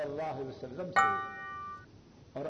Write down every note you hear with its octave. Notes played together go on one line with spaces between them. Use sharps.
G5 D6 E6 F#6 A#6